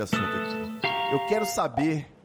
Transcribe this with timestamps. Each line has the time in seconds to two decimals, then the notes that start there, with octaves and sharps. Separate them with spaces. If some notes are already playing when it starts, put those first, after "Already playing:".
0.13 A3 A4 B4 A5 D#6
0.84 G4 F5 A#5 C#6